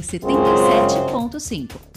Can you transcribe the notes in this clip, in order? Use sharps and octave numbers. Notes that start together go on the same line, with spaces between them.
F#2 C#3 G#3 C4 F4